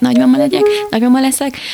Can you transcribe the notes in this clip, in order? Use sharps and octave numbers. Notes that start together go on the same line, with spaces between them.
D#5
D5
F#4
G#4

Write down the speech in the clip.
nagymama legyek, nagymama leszek,